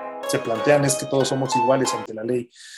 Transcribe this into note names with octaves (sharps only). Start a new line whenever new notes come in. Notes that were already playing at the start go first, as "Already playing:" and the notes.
Already playing: E3 G#3 C4
C#5
D#5
C#5
D#3 G#3 C4 C#5
D#5
E3 C4 F#5
C6
A5
E3 G#3 C#4 C6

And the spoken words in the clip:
se plantean es que todos somos iguales ante la ley,